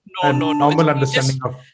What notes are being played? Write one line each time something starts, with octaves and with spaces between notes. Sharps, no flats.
D4 A5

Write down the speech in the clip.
no a no no. Normal we just- understanding of